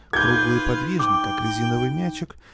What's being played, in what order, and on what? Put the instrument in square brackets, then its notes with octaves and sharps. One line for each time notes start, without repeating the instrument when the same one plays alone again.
[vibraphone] D#4 B5 [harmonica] F4 B4 [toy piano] G#4 [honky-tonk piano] G6 G#6
[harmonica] G5 [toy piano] D6